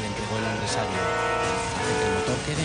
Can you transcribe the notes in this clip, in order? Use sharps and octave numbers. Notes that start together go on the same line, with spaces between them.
A#2 C#3 B4
C#3 A3 B3
F3 A#3 E4 F#4 B4 D#5
D2 B3 A4